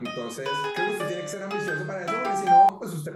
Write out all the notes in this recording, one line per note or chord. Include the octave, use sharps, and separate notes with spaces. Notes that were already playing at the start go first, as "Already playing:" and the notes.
D#5
B4
G#4
G#4
D5
G#4
G6
E4
G4
G5